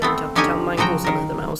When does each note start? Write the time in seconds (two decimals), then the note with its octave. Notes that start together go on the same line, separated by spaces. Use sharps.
0.02 A3 B3 C4
0.35 D3 C#4 D#4 G4 C#5 G#5
0.77 C#3 F3 F#3 F#4 G5 A#5
1.04 D#3 A#4